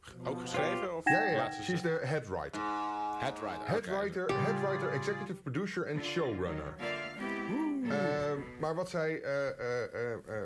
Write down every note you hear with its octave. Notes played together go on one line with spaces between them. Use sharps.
B2 F3
F4 G4 B4 C#5 G5
D#4 F#5 G5 G#6 A#6 E7
G#2
A1 C#3 G3 F4 G4 G#4 D5
D3 F4
D#3 F#3
D3 A#3 F4 D5 E5 F5
G#3 B3 C4 E4 G4
A#2 F#3 A4
B2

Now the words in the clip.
ook geschreven? Of ja, ja. ze She's ze- the head writer. Head writer. Head oké. writer, head writer, executive producer en showrunner. Ehm, maar, wat zij, eh, eh, eh,